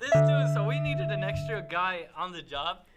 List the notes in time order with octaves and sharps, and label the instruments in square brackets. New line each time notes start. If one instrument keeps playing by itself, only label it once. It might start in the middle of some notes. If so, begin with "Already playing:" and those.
[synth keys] D3 E5